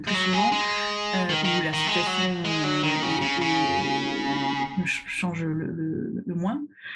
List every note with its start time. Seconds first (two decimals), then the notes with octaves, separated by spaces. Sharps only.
0.07 G#3
0.14 F#3
0.33 G#3
0.52 G#3
1.29 D#3
1.44 D#3
1.73 D#3
1.87 G#3
2.07 F#3
2.45 G#3
2.64 F#3
2.83 D#3
3.02 C#3
3.21 C#3
3.41 C#3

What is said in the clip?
plus souvent, où la situation est, change le, le, moins.